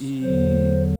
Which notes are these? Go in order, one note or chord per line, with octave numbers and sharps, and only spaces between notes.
E2 D3 F#3 C5